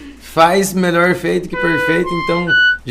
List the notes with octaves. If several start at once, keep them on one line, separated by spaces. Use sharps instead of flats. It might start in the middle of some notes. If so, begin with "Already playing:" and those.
B4
C6
F#6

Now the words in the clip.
Faz melhor feito que perfeito, então a